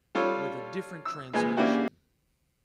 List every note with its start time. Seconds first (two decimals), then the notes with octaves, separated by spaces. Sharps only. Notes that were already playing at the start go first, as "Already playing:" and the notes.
0.15 G3 F4 A4 C#5
1.05 E6
1.34 A#2 G#3 B4 G#5
1.57 A#3 C#4 D4 E4 F#4 G4